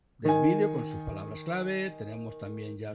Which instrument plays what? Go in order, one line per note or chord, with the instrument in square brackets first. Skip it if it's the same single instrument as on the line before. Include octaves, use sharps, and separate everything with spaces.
[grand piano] D#3 G#5